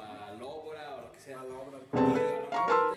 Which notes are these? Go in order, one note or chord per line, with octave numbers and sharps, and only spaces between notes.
E1 C3 B3 C4 A5
A4 B4
F5 A#5 C#6
A#4 B4 A5 C6 E6